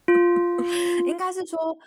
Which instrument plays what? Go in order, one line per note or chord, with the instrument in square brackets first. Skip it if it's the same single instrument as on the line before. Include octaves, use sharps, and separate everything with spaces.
[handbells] F4